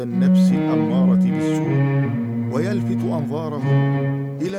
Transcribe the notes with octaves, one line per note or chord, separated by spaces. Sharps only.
F#3
D#3
F#3
D#3
C#3
A#2
C#3